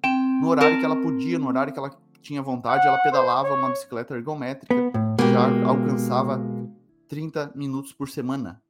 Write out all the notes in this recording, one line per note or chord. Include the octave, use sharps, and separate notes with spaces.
C4 G5
A#4 A5
F#5
C5
C#5
B3
A2
B2 G#3 A#3 G4